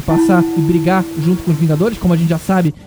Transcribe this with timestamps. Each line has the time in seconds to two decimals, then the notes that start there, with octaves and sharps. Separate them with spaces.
0.10 E4 F#5 A5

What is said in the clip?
passar e brigar junto com os Vingadores, como a gente já sabe